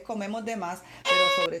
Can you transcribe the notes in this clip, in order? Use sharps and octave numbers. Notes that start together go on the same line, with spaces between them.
C#5